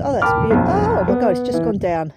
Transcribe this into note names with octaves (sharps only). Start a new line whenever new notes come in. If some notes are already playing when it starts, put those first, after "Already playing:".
A#4 G5 A5 B5 D6 F6
B1 F2
B3
E3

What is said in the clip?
Oh, that's beautiful. Oh my god, it's just gone down.